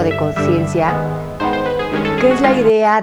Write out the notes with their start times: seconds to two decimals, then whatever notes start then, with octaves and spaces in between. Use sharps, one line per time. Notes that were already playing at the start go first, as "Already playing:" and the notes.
Already playing: G2 D3 G3
0.11 E5
0.36 G2 D3 G3 E5
0.88 G#2 D#3 G#3 B3
1.40 G#2 D#3 G#3 B3 C5
1.53 C5
1.66 B4
1.79 G#4
1.91 G2 D#3 G#3 C#4
2.05 A4
2.18 G#4
2.31 F#4
2.44 D#3 G#3 C#4 F4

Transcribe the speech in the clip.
de conciencia, que es la idea